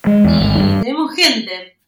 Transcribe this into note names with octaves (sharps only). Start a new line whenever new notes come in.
G#3
E2
G#1
G2